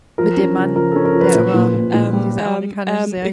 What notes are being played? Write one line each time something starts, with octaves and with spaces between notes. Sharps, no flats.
F3 A#4
C#4
C#3
F3 A#4
C#4 A4
A#4
F3
B4
A#2
A#2
A#2
A#2
G3